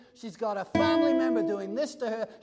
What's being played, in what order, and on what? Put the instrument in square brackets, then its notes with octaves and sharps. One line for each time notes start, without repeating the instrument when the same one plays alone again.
[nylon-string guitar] E4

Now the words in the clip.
She's got a family member doing this to her.